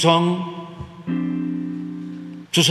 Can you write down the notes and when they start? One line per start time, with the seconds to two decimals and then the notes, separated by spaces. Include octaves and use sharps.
1.07 F3 C4 D4 G4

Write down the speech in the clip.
son, sus